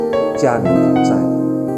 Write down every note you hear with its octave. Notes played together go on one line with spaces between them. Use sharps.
C#5
C#5
E5
F#5